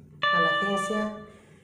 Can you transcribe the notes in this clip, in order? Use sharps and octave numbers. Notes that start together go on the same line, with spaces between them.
D5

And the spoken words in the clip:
a la agencia,